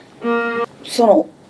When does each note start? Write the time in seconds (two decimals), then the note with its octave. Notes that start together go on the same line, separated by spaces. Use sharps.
0.23 A#3